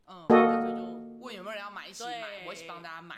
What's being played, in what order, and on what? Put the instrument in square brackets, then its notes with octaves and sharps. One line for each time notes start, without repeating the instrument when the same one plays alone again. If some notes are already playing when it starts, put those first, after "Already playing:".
[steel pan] A#3 F#4 A4 D#5